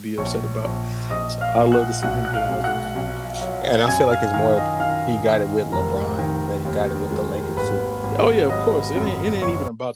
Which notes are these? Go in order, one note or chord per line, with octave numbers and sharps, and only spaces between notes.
A#1 C#5 C#6
A#1
A#1 D#5 D#6
F5 F6
A#2
F#5 F#6
B1 F#5 F#6
F#6
F5 F6
B1
F#5 F#6
B1
F#3
F#2 G#5 G#6
F5 F6
D#3 F5 F6
D#5 D#6
D#3 F5 F6
D#3
F1 A#4 A#5
D#3
D#2
G#3
G#1 B4 B5
G#1
F#3 D#5 D#6
F#2
F#1 C#5 C#6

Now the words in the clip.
be upset about. So I love to see him get another ring. And I feel like it's more he got it with LeBron than he got it with the Lakers too. Oh yeah, of course. It ain't it ain't even about